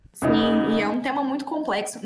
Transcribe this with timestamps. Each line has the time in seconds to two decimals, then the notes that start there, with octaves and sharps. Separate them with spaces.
0.22 E2 C#3 D#4